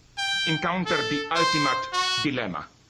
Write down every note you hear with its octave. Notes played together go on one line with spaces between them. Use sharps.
G5
A4
C5
F#4